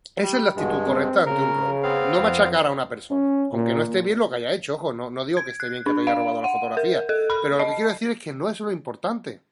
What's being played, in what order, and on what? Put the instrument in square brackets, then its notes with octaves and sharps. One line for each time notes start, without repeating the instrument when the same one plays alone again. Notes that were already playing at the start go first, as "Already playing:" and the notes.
[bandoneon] G3
[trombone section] G#1 B2 F#4 [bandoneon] G2 G#3
[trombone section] C4
[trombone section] C#3 [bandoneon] A#4
[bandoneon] B3 C4 F5
[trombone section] F2
[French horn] C#4
A#2
[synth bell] G#6
F#6
D4
F5
F#5
A#4
A4
B5
D#5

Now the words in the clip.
Esa es la actitud correcta ante un robo. No machacar a una persona. Aunque no esté bien lo que haya hecho, ojo, no, no digo que esté bien que te haya robado la fotografía. Pero lo que quiero decir es que no es lo importante.